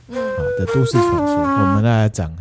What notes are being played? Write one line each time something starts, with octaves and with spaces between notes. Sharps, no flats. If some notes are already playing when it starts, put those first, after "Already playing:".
C5
B4
A#4
F4
D4
C#4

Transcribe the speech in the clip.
嗯啊的都市传说，我们来讲。